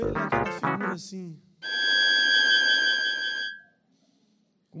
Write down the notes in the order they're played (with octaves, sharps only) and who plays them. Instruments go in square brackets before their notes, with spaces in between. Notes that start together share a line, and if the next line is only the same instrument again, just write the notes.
[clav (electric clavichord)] G1
D#3 G3 A#3 C#4
C#2 A#2 G#3 B3 F4 G4
F3 A4 C5 C#5
C#3 E3 F#3 G#3 C#4 F#4
F3 F#3 A#3 B3
[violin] G6 G#6